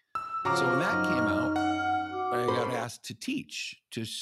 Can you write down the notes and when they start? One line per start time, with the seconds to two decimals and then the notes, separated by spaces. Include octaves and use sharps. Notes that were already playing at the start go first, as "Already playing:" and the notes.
0.15 E6
0.45 C#3 F3 F#4 F5 A#5 D6 F6
0.91 F#2 D#4 D#5
1.56 F#5
2.12 F#4 D6
2.48 C#4 A4 C5 B5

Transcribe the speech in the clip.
So when that came out, I got asked to teach to